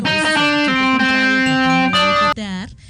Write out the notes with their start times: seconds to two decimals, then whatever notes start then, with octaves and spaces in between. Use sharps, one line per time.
0.05 D#4 G6
0.25 D#4 G6
0.37 D4
0.53 F7
0.68 C4
0.75 D7
0.99 C4 G6
1.23 G6
1.46 F7
1.70 D7
1.93 D4 D#6
2.16 D#6